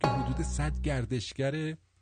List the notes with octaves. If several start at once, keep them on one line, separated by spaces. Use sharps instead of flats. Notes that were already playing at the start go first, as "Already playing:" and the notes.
B1 C#4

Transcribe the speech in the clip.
که حدود 100 گردشگر